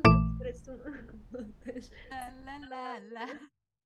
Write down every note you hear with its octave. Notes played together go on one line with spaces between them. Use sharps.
A#1 A#2 E3 A3 D6 E7